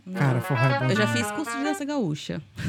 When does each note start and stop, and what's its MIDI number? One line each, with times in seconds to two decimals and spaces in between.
0.14 0.22 46
0.26 0.42 46
0.43 0.54 54
0.55 0.69 64
0.69 0.76 61
0.80 0.89 63
0.95 1.17 62
1.21 1.39 56
1.46 1.61 58
1.64 1.74 67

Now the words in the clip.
Não. Cara, forró é bom eu já demais. fiz curso de dança gaúcha.